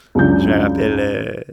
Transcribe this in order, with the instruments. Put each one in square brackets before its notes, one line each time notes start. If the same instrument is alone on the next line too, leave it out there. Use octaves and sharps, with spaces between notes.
[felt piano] C#2 F#2 D4 G6